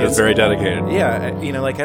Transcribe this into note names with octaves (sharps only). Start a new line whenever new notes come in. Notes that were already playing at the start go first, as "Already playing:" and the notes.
Already playing: D2 B4
C#3
G3 D5
E3
G2
F#3
F#3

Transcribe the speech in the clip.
That is very dedicated. yeah, you know, like I